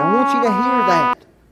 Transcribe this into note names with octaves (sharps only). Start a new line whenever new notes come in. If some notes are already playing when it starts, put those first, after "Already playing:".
Already playing: C#4
B3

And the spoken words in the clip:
I want you to hear that.